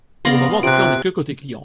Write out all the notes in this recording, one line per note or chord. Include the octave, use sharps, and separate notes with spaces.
B3 D5 F5 C6 A#6
C3 F4 F#6 D7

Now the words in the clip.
Pour le moment, en tout cas, on est que côté client.